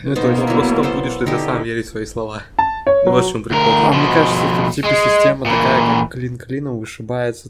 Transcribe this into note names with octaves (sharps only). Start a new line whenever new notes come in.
B2 A#3 B3 D#4 C5
F#3 E4
B3 A4 C5
D3 D#4 E4 G4
A5
C#5
F#3
D2 A#4
B2 F3
G#3
A#2 E3